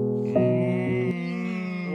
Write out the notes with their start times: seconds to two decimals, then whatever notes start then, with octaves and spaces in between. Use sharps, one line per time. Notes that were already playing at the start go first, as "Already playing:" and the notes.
Already playing: B2 G#3
0.35 B2 F#3 D#5
0.87 B2 F#3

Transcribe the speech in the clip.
Mm.